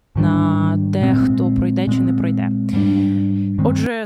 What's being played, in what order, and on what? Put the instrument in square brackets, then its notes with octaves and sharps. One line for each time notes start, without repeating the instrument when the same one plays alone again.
[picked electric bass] G#2 D#3 G3 D4
A#2 G#3 C4
A#2 G#3 C4
G#2 G3 A#3 D4
G2 D#3 G#3 C4